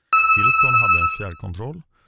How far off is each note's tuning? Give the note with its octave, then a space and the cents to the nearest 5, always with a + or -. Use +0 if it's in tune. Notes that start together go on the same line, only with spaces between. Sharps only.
E6 -15